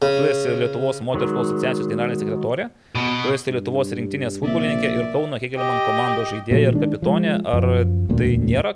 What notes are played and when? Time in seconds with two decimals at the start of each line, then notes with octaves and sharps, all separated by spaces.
0.02 C#3
1.14 D#3 F#3 G#3
2.95 B2
3.49 G2
4.43 A#1 C3 A#3 D5 E5
5.56 G4 D#5
6.51 A#2 F3 F#3 A3
6.72 D#3 G#3 D4
7.02 F3 G#3
7.53 F#2 F3
8.09 E1 D2 A#2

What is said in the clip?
Tu esi Lietuvos moterų futbolo asociacijos generalinė sekretorė, tu esi Lietuvos rinktinės futbolininkė ir Kauno Hegelman komandos žaidėja ir kapitonė. Ar tai nėra